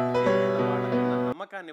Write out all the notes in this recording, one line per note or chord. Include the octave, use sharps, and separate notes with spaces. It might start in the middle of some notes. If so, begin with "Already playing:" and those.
Already playing: B2 E5
B4
G3 C#5
B2
B3